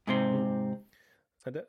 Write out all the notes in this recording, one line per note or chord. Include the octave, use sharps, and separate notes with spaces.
G#2 C3 C4